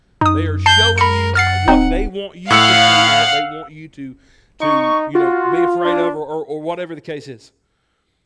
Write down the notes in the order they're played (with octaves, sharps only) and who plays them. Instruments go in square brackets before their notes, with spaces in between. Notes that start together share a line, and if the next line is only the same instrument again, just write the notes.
[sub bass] F#2 [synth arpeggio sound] D#4 D#6
[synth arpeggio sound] A5 C7 [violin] G6
[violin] A#4 [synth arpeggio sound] B5 C#7
[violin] F#5 [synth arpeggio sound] F6 A6 C7
[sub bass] D1 [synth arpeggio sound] C4 D#4
[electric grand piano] A2 E6 C#7 [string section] F5 [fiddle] F#5
[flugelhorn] D#4 [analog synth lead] C#6
[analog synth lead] F4 [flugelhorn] F#4
[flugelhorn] D4